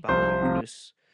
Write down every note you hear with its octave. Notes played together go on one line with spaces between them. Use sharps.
C2 C3 F3 C5
C3 F3